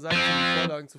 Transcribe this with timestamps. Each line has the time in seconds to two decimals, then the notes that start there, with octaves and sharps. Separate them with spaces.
0.12 F3 C4